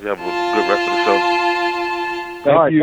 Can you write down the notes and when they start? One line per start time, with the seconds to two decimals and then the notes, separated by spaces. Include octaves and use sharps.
0.21 F4 A5